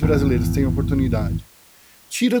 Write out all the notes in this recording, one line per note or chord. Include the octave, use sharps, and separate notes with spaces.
G#1 E2